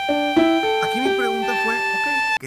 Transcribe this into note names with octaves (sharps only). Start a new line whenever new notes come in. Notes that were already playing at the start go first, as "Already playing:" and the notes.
Already playing: G5
D4
E4
A4
G4
A5